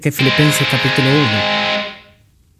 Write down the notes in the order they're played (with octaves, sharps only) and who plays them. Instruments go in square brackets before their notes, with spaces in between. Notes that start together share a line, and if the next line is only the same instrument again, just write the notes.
[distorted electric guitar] G#3 C4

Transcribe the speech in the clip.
que es Filipenses capítulo 1.